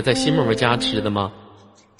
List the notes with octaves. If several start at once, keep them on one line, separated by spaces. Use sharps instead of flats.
C4
A3
C4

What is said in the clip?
在西沫沫家吃的吗？